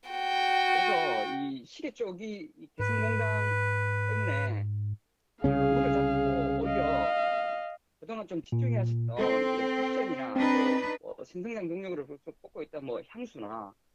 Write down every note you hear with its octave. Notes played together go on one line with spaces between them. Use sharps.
F#4 G5
G#2 B4
C2 C#3 C#4 G#4 F5
D#5 F5
A#2
C4 A4
C4 D4 D#4 B4